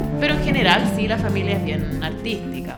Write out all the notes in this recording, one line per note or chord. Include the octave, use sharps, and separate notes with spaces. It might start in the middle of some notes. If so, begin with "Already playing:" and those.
Already playing: D2
D3
F#3
A1
G3
G2
G2
G1
F3
G1
G1
C4
G#3
F3
C4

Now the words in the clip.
pero en general sí, la familia es bien artística.